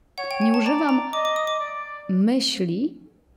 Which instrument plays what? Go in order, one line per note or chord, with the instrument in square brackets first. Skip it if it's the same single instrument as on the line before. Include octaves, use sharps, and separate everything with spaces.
[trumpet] C#5 [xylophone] F#5
[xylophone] G5
G#5
A5
[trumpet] D5 [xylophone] A#5
[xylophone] A#5
[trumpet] D#5 [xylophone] D6
[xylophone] D6
D#6
D6
[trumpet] D5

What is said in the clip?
nie używam myśli,